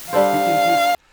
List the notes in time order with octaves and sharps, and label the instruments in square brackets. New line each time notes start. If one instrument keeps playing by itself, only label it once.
[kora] G3 D4 A4 C5 [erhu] F5